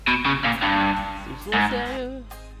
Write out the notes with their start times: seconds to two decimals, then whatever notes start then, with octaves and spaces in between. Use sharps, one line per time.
0.08 B2
0.26 C#3
0.44 A#2
0.62 G2
1.53 G#2